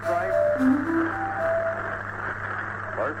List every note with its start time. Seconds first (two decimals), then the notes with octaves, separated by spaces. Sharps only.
0.04 E5
0.31 D5
0.58 C4
0.70 D4
0.85 E4
1.11 G5
1.38 E5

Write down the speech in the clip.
strike. First